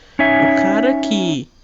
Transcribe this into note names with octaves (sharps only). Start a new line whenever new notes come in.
C#4 D#4 C#5 E5 G#5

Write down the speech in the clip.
o cara que